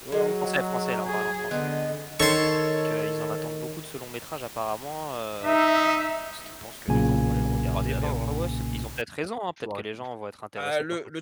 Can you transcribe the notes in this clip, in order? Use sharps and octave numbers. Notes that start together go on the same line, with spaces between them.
F#3 G#3
G#4
D3 B3 C4 D#5
D#3 A4 C#5 C6 C#6 A6
D#4 E5
B1 A#2 C#3 A#3 G#5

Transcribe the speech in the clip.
Ouais, en France? Français, français, là on parle en France. Qu'ils en attendent beaucoup de ce long métrage apparemment, parce qu'ils pensent que les gens vont aller le regarder. Mais d'abord, après hein. ouais, ils ont peut-être raison, hein, peut-être que les gens vont être Ah intéressés le